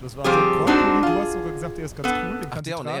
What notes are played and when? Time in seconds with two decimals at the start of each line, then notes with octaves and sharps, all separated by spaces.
0.24 F3 G3 C4 G4 G#4
0.67 G#3 C4 D4 D#4 F#4
1.03 F4 G#4
2.04 B3 A4